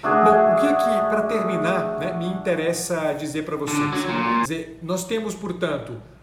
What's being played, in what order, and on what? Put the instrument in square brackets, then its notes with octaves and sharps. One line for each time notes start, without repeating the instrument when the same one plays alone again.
[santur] A3 D4 F#4 G#4
[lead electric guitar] D3
F#3
A#2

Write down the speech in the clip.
Bom, o que é que, para terminar, né, me interessa dizer para vocês? Dizer, nós temos, portanto,